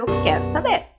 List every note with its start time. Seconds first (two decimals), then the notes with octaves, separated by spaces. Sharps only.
0.07 B1 F#2 B3 D4 F#4 G4 A#4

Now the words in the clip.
eu quero saber.